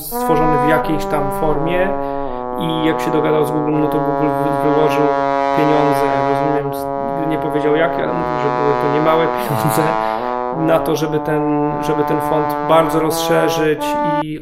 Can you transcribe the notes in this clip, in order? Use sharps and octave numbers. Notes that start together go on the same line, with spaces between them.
B3
G3
C#3
B2
C#3
C#3
B2
A2
B2
C#3
D3
E3
D4